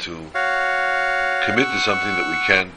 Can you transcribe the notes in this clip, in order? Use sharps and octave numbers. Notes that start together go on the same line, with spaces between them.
F#4 C#5 F5
F#5 C#6 E6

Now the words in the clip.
to commit to something that we can't